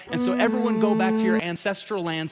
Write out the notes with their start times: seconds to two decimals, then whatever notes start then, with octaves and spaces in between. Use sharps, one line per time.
0.09 B3
0.45 A3